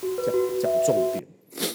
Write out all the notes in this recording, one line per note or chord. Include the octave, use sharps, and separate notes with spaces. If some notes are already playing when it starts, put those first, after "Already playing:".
F#4
B4
F#4
F#4
E5
E5
F#4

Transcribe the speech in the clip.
讲讲重点。